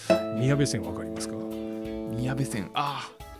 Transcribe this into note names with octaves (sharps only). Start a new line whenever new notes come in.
A2 E5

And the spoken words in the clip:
はい。宮部線わかりますか？宮部線。あ